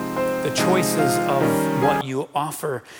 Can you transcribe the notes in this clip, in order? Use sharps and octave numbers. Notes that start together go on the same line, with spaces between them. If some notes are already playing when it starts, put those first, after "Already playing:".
Already playing: C3 F3 G#3 C4 D#4 C5
C4 C5
C3 F3 G#3 D#4 D#5
F4 F5
D#3 G3 C#4 A#4 A#5
G#4 G#5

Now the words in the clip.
the choices of what you offer